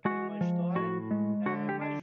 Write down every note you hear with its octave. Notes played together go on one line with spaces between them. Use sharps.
G#3 F#4
F3
A2 F#4
G#3
D3 F#4
G4
D4